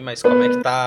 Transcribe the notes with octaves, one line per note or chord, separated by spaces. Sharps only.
B3 B4